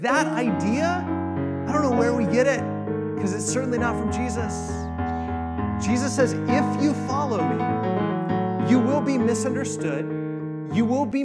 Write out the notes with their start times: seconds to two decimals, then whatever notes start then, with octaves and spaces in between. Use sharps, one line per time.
0.09 C#4
0.16 E3 D#4
0.47 F#2
0.76 F#2
1.06 F#2 E4
1.36 C#3
1.67 F#2
1.92 B3
1.97 D#3 C#4
2.27 D#3
2.57 G#2
2.87 D#3 A3
3.17 G#2
3.48 D#3
3.77 E2 G#3
4.08 E2
4.38 E2
4.68 E2
4.98 E2
5.28 E2
5.58 G#2
5.88 G#2
6.18 D#3
6.48 G#2 B3
6.79 D#3
7.09 G#2
7.39 E3 B3
7.49 A3
7.59 B3
7.69 A2
7.83 F#3
7.96 E3 G#3
8.09 F#3
8.29 A2 F#3
8.59 A2
8.75 G#3
8.89 E3
9.14 G#3
9.20 G#2 A3
9.49 D#3
9.79 D#3
10.10 D#3
10.40 D#3
10.70 G#2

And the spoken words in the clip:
that idea, I don't know where we get it because it's certainly not from Jesus. Jesus says, if you follow me, you will be misunderstood you will be